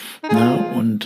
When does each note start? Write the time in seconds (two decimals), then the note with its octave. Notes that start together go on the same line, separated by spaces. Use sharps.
0.24 D#4
0.29 G#4
0.35 F4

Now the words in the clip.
Ne, und